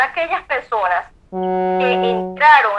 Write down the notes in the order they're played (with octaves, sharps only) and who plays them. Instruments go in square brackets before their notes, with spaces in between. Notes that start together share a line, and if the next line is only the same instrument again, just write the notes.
[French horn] F#3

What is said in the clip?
aquellas personas que entraron